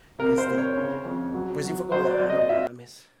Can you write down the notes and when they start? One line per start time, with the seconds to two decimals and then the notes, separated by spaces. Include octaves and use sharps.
0.19 C3 A#4
0.38 C5
0.48 C3
0.58 C#5
0.77 C#3
1.05 F2
1.33 F#3
1.63 F#3
1.91 F#3 C5
2.11 D5
2.20 F#3
2.30 D#5
2.49 F4 E5